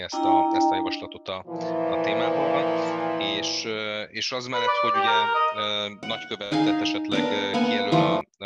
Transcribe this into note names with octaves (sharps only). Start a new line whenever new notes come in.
D4 E4 F4 D#5 G5 A#5
A#2 E3 F3
B4
D5
G4
A#4
A#4
D#5
F#5
D#4 G#4 F5 G#5
B3 D4 A#4
A#3 B3 F#5 G#5
E3 F3 A3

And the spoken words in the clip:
ezt a, ezt a javaslatot a, a témában és, és az mellett, hogy ugye nagykövetet esetleg kijelöl a,